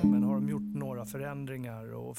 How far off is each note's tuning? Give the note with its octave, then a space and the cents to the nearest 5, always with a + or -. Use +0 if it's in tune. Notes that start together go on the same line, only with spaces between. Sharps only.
G#3 +0 D4 +0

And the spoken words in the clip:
Nej. men har de gjort några förändringar och